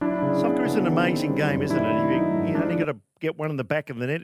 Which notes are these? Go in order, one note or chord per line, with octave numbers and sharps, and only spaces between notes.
F#3 D4 E4
C#3
B3
C#3
D#3
C4
G3
F#2
D#3 D4 E4
A3
F#3 D#4
G#2
F3 D4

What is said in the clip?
soccer is an amazing game, isn't it? If you, you only got to get one in the back of the net.